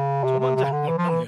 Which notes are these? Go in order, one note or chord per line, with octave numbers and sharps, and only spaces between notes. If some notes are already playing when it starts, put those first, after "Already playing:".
Already playing: C#3
C3
C3
C3
C#3
D3
E3
F3
E3